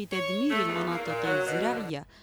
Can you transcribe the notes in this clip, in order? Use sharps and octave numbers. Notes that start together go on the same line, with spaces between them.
C#5
A3
E2
A#3
A#2
F#3
B2
D3